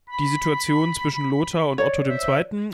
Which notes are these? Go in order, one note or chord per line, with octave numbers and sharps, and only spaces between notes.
B5
C#5 D5
C5 E5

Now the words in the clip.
die Situation zwischen Lothar und Otto II.